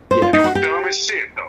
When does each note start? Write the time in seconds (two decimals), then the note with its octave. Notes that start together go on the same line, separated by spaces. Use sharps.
0.11 C5
0.22 F4
0.33 D#4
0.44 F#4
0.55 G4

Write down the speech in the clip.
Yes. It was dumb as shit though.